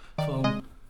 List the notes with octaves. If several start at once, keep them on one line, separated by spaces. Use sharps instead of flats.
D#3 D5
G#3 D#5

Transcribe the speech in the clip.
van...